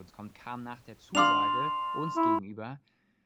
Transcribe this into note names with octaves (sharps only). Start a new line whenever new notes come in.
D4 F5 C6 D6 F7
E4